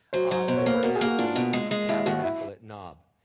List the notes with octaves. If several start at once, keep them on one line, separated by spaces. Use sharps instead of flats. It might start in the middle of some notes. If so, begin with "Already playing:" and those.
F#3 C5
F#3 C5
B2 C5
C#5
A#3 C5
B4
B2 A#4
G#4
A#3
F#4
D4 F4
B2
G#3
G#3
D#2 E4
D#2 F#4
E4